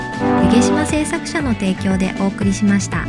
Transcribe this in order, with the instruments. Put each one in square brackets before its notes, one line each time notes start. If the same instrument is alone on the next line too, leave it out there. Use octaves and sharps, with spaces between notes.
[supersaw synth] G2 G3 B3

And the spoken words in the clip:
湯毛島製作者の提供でお送りしました。